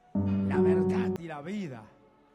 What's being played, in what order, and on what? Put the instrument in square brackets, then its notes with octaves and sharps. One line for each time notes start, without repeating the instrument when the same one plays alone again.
[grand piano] G2
F#3